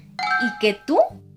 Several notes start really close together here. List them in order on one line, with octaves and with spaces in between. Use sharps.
F#5 G#5 E6 G6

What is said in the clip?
Y que tú